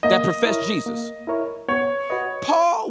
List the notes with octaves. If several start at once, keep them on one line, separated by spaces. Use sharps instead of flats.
A#3 D#5
E4 A#4 C#5
A#3
E4 A#4 C#5
B3 C#5
F#4 B4 D#5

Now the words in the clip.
that professed Jesus. Paul